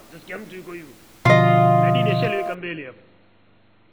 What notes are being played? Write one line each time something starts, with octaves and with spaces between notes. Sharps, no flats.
B2 D3 F3 F4 D#5